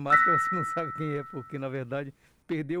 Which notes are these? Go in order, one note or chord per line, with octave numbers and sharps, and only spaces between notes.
E6 F#6 A#6 B6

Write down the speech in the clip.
máscara, você não sabe quem é, porque na verdade perdeu